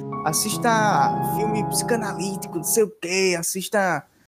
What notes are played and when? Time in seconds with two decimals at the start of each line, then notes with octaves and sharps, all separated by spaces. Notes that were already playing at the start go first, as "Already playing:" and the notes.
Already playing: C#3 G#3
0.12 E2 C#6
0.32 E2
0.52 E3
0.72 C#3
0.92 G3 G#5
1.12 C#2
1.32 E3
1.52 C#3
1.72 G3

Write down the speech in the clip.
assista filme psicanalítico, não sei o quê, assista